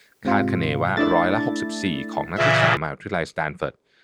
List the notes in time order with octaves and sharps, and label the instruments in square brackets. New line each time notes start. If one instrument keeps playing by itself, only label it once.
[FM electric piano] G#2 C3 F4
[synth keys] A3 D4 E4 [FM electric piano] A6
[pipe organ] A#2 C#3 E3 [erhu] E5